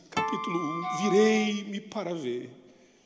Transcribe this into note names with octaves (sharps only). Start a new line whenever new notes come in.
A4 C6 D6
F#5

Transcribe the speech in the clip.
capítulo 1: Virei-me para ver.